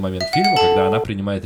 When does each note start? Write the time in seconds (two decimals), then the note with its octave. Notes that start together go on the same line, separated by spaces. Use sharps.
0.21 E5
0.33 F#5
0.44 F#5
0.56 A4 A5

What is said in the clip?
момент фильма, когда она принимает